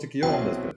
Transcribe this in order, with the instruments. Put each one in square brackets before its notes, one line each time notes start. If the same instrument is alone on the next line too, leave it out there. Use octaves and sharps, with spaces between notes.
[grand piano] C2 B2 F#3 C4 E4 [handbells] G5